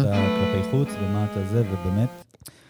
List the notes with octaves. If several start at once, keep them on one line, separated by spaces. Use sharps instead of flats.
F#3 A3 B4
G#3
F3